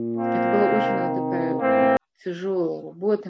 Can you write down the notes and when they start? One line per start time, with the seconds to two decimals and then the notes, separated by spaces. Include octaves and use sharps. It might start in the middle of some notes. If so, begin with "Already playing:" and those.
Already playing: A#2
0.16 A#3 C4
0.64 C3 D#3
1.59 A2 E3 A#3 C4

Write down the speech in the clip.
Это была очень вот такая тяжелая работа.